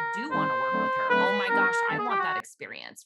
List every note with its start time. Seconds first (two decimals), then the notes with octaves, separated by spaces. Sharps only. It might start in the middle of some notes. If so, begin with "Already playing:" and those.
Already playing: A#4
0.30 G#2 D#3 G3 C4 D#4 C5
0.70 D3 F#3 A3 C4
1.10 D3 F#3 A3 C4 B4
1.49 G2 D#3 G3 B3 D4 A#4
1.89 G2 D#3 G3 B3 D4 A4
1.98 G#4
2.09 G4
2.19 F#4